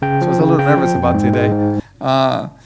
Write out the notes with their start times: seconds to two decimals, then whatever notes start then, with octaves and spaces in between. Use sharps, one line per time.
0.02 C#3 G5
0.21 F3
0.40 C#3
0.58 C#3 G5
0.77 F3
0.96 F2
1.14 G#2
1.33 G#3
1.51 G#2